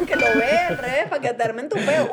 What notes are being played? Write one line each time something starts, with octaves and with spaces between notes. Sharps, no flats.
F#6
D7
G#6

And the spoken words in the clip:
No, que lo vea al revés, para que te armen tu peo.